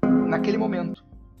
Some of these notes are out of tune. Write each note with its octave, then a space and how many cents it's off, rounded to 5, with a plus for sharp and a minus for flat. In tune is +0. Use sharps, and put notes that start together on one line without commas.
F3 +0 G#3 -5 C4 -35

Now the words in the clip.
naquele momento.